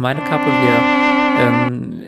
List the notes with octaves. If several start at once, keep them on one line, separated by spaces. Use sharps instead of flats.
C4 D4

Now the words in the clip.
meine Kappe, wir ähm,